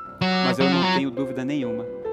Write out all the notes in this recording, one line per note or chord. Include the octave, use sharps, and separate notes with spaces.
F#3
F#3
F3
F#3